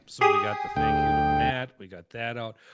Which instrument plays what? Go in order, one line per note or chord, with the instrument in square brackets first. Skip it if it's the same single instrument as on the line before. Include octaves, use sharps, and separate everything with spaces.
[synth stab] G4 G#4 D#6
[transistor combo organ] D2 G5